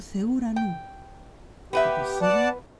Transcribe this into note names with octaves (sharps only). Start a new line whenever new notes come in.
G5
B3 G4 B4 E5
D5 F#5 A5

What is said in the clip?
Θεού ουρανού. Το κοχύλι,